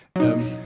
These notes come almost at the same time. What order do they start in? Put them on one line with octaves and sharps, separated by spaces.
F#3 D#4 B2